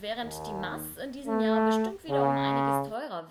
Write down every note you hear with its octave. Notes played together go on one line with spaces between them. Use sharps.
D#2
A3
C#3